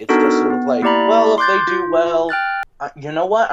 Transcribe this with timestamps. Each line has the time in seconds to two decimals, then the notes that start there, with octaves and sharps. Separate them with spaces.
0.09 B3 D4 D#4 F#4 A4 A#4
0.50 B3
0.82 A#3 E4 G4 D5 A#5 B5
1.38 C6 D6 F#6 G6 A6
1.67 F4
2.29 G5 F6 F#6 A6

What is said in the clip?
It's just sort of like, well, if they do well, I- you know what?